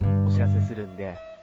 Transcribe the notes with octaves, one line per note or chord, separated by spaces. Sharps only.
G2 D3